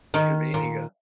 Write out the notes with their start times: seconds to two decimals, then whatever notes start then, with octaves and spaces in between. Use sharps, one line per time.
0.14 D#3
0.54 A#2